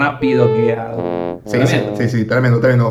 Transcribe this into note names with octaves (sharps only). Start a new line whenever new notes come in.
A4
F2
G#2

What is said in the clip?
rápido, que era Sí, sí, sí, sí, tremendo, tremendo.